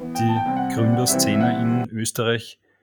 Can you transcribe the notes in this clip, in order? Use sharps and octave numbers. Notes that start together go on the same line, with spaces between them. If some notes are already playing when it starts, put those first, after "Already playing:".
Already playing: E3 B3
G5
A5
G5
C3 G3 C4
F#5
D5
F#5
C3 E3 G3 C4 E5
E5
F#5